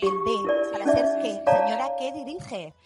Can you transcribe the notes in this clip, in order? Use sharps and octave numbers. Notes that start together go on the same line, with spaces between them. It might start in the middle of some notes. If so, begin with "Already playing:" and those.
G4 C#6
E4 A#4 D5
C#4 D#4 D5 E5
C#5 D5 F5 A5 A#5